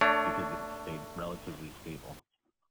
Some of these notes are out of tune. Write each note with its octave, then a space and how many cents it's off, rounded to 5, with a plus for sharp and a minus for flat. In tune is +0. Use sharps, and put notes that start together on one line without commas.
A3 +20 D4 +0 C#5 +25